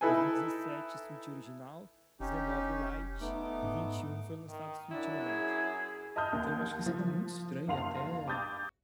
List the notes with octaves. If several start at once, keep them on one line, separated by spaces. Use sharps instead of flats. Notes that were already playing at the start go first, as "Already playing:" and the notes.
D#4 E4 A4 B4 G#5
F1 C#4 D#4 G4
A3 B3 D#4 D6
G#2
D#3
F#2 D4 E4
G#4
D#5 A5 D#6 F6 G6
D#2
F3
F#1 D#2 F5 C6 F7
D6 D#6 G6 A6